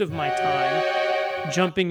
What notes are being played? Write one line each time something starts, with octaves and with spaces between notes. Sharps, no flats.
F#4 G4 C#5 D#5 F#5 G5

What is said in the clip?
of my time jumping